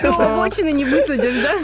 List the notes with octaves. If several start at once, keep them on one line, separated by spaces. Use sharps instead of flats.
A3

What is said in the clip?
Ну, обочины не высадишь, да?